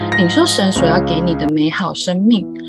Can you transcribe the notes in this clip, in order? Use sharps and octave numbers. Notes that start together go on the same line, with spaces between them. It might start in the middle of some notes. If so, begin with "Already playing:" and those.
Already playing: G#2 F3 G#3 F4
A#6
C#2 C#3 G#3 C#4 F4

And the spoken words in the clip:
领受神所要给你的美好生命。